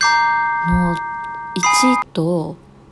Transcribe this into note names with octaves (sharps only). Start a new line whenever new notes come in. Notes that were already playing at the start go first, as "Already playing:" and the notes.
A#5 D6 G6 C7
G#5 B5 D#6 C7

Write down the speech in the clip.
の 1と